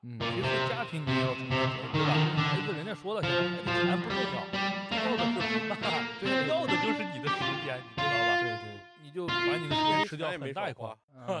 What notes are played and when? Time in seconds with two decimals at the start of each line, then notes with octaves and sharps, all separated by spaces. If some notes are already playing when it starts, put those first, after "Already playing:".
0.21 A#2
0.43 C3
1.07 C3
1.51 C3
1.94 D#3
2.04 D3
2.14 D#3
2.37 D3
3.23 F3
3.67 F3
4.10 G3
4.53 G3
4.91 A#3
4.97 A3
5.18 A#3
5.40 A3
5.83 A#3
6.26 C4
6.69 D4
7.27 G4
7.41 F4
7.98 F4
9.29 F4
9.71 D#4